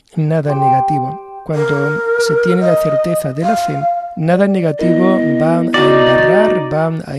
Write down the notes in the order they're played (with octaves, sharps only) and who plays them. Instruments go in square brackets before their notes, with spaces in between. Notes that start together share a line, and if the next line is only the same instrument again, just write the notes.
[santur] G4 C5 G5
[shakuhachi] A#4
D#5
F5
[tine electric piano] D5
[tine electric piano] B3 E4 A#4 [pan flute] D#5
[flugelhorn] D#4 [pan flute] F#4 [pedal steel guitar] D5